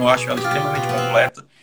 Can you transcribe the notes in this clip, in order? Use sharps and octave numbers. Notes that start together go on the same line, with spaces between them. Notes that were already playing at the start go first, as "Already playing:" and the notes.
Already playing: B2 G#4
G#4
G4
F4
G4
B2 F4
B3
C4